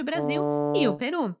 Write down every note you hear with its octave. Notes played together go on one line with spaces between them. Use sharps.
D3